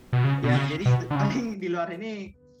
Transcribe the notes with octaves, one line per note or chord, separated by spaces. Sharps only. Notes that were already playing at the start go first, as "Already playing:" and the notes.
B2
C#3
B2
C#3
B2
D3
C#3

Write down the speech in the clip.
Ya jadi paling di luar ini